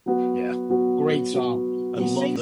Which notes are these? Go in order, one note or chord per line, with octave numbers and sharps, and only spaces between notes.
F#3 B3 F#4
F#3 B3 F#4
F#3 B3 F#4
F#3 B3 F#4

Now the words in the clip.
Yeah, Great song. I he love sings,